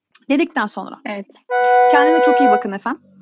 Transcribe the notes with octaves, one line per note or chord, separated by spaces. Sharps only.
B4 F#5